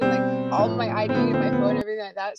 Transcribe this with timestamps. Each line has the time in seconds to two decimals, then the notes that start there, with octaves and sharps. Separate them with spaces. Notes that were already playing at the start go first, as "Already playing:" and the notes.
0.01 B2 G3 C4
0.58 A2 F3 A3
1.09 C4
1.15 D3 F3 A3 B3
1.34 C4
1.53 B3